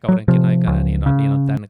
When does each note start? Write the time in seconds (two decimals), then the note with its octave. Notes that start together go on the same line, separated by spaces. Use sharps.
0.08 F#3
0.28 C3 F3
0.67 C#2
1.06 C#3